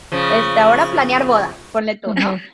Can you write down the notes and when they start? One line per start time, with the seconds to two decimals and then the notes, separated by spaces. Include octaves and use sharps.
0.12 C#3 F3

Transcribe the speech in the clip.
Este, ahora planear boda, ponle tú, ¿no?